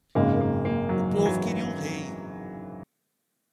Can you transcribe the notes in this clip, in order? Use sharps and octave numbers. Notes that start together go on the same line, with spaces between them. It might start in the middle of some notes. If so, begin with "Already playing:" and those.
G#1 F#2 C#3 G#3 A#3
A#3
A#3
F#3
E3
F#3